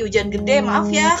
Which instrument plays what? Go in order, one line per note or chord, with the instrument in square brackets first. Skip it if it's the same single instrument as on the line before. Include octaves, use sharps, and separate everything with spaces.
[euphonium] G#3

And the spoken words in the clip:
hujan gede. Maaf ya